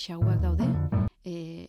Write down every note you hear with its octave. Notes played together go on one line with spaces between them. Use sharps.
A2 D#3
D#2
C3 F3 A3 A#3
F2 D3
E1 F#2 A2 G3